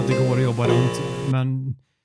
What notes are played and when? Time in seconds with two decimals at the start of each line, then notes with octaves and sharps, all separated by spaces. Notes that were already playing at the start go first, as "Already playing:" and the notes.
Already playing: C2 A#2
0.11 C5
0.65 A#1
0.70 A#2